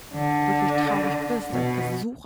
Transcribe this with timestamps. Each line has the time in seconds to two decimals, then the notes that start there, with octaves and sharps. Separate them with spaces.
0.14 D3
1.51 B2